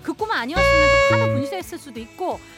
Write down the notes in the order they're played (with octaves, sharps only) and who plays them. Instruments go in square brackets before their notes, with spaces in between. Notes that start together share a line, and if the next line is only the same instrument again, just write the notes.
[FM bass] A#1 [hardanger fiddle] C#5
[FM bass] A2